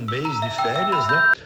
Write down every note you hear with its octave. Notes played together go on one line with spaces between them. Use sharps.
E6
A#5
E5
G5 E6
E5
B5
E5 G6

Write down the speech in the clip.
mês de férias, né?